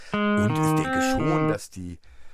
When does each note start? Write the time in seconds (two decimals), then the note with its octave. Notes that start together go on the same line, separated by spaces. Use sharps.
0.14 G#3
0.50 D#3
0.84 C4
1.20 D#3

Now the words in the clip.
Und ich denke schon, dass die,